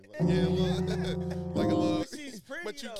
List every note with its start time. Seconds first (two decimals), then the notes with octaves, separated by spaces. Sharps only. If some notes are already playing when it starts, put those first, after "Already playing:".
0.20 F2 D3 F#3
1.56 G#2 E3 G3 C4 F4